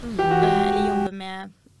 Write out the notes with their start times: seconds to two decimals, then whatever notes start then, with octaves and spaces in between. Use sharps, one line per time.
0.19 E3 G4
0.30 F#4
0.42 G4
0.58 G#3